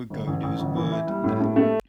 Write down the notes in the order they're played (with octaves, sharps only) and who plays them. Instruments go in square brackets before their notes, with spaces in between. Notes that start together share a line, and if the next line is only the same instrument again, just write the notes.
[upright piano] G1
A1
A1
G1
E3
E4
G3
A2
A3
A3